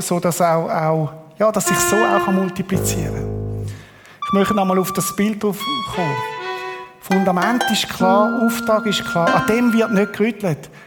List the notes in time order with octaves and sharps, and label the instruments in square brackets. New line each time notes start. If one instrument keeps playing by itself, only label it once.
[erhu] F4
[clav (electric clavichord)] G#1
[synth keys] D6
[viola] C#6
A4 B4
F#4 B4
[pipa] G4
F4
G5
[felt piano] A#3 [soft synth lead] F6
[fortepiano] C4 C5